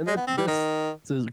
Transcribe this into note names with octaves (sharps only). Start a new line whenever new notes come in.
G#3
B3
C4
G3
D#3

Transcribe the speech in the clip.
and that that's the